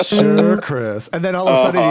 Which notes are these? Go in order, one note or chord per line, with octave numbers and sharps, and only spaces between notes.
G#3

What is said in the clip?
sure, Chris. And then all of a sudden Uh-huh.